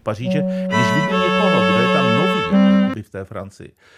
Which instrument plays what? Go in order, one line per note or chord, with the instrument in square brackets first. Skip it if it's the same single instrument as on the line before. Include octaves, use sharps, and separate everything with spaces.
[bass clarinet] F#3
[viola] A3 B5
A4 C#5
[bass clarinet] G3 [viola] C4